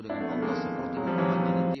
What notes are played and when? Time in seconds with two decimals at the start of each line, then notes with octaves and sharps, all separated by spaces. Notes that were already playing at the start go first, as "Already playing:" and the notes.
0.09 F2 D4 E4
0.20 A3 B3
0.31 F2 A3 B3
0.42 G#3 A#3
0.53 D#3
0.74 F2
0.96 F2 F#3 G#3
1.07 F3 G3
1.18 D#3 E3 F#3
1.29 F3
1.40 F2